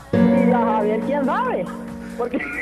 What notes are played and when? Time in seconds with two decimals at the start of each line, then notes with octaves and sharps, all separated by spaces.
0.13 F#3 A#3 D4 B4 C#5